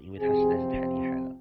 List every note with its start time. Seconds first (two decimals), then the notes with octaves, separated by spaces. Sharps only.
0.19 C3 F3 C4 G#4